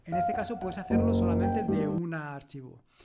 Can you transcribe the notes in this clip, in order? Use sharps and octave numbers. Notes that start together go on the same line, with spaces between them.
F5
F#5
F#5
F#1
G5
G2